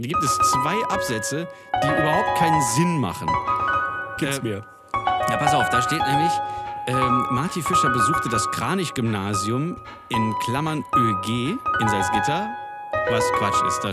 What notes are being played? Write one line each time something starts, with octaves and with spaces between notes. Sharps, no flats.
D#6
D#6
D#6
B5
C#5
F#5
D#5
C#5
D#5
B5
G#5
G#5
B5
B5
C#6
D#6
D#6
F#6
D#6
C#6
F#5
D#5
D#5
F#5
F#6
D#6
G#5
G#5
D#6
C#6
D#6
C#6
D#6
F#6
D#6
C#6
D#6
D#6
B5
D#6
D#6
F#6
G#5
B5
G#5
G#5
D#5
B4
B5
C#6
D#6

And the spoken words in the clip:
gibt es zwei Absätze, die überhaupt keinen Sinn machen. Gibt's äh, mir. Ja, pass auf, da steht nämlich, ähm, Marty Fischer besuchte das Kranich-Gymnasium in Klammern ÖG in Salzgitter, was Quatsch ist. Da